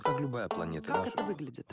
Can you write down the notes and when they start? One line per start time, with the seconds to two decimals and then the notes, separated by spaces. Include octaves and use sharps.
0.05 B4
0.51 A3
0.94 A#4
1.18 D4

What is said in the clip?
Как любая планета. Как Наша- это выглядит?